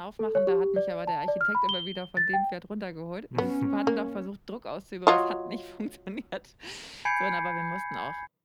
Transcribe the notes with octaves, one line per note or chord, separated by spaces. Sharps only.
A4
C#5
G4
D5
A5
D5
F6
B5
G7
A6
G5
B3 C#4
A#3
F#3 F4 D#5
G#5 B5 G6 G#6 C7 C#7